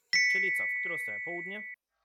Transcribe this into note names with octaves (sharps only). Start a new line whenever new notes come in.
B6 C#7